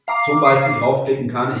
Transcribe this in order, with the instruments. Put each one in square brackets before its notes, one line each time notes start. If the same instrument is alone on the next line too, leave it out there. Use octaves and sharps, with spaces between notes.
[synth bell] F5 A#5 D6 [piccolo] C7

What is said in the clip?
zum Beispiel draufklicken kann.